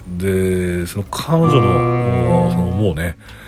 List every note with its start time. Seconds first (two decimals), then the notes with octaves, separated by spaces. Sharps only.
1.43 B2 F4 D6
2.20 F3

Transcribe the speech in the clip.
で、その彼女の、そのもうね、